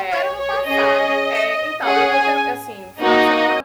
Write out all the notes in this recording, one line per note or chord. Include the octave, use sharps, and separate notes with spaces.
C#5
C#5
C#4 G#4 D#5
C#4 G#4 F#5
G#5
A#3 D#4 F#4 D#5